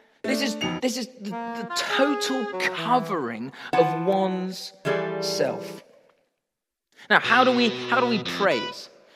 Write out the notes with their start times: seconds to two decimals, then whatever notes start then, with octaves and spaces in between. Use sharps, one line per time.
0.24 A3 D4
0.61 E1 F2 B2 D#4 C#7 F7
1.31 A#3
1.70 F4
1.90 G#4
2.52 F#3
2.77 E3
3.73 F3 E4 B4 F#5 A5
4.85 E3 F3 G3 G#4 A4 D5
7.25 B2
8.26 F2
8.51 B4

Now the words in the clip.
This is, this is the, the total covering of one's self. Now, how do we, how do we praise?